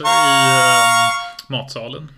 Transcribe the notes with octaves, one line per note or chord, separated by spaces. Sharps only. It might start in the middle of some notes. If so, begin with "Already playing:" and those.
F5 A#5 C#6